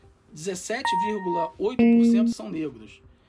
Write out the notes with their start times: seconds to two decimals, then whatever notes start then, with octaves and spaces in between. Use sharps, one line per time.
0.85 A#5
1.79 A#3